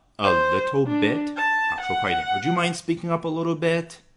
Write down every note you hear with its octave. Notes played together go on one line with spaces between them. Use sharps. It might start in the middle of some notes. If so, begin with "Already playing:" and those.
C5
D4
A5
F#5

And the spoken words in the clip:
a little bit？啊，说快一点。Would you mind speaking up a little bit？